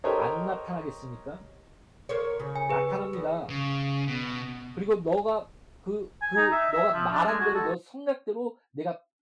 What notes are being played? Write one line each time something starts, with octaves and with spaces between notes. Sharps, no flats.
G4 A4 A#4 C5 C#5 D#5
A#4 C5 C#5
C#3
G#5
G#4 B4
E2
C#3
B2
G#5
D#4
E5
E5
F3
D4
G#3
F#4
A4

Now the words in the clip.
안 나타나겠습니까? 나타납니다. 그리고 너가 그, 그, 너가 말한 대로, 너 생각대로 내가